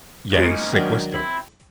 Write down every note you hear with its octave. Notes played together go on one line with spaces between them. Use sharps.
C#2 G#2 A#3 B3 C#4
D#3 F#3 D4
C4 E4